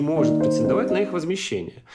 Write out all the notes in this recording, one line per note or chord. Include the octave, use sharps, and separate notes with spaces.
D#3 A#3 D#4 D5
C5
G3 C4 D#4 C5
D#5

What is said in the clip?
может претендовать на их возмещение.